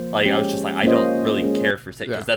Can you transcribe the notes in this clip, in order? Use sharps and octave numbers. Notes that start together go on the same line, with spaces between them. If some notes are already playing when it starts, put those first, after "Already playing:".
Already playing: F3 A#3 C5
G#3 C#4 G4
A#3 C#4 F4 C5 D#5
G#3 C#4 G#4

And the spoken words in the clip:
Like I was just like I don't really care for steak because Yeah.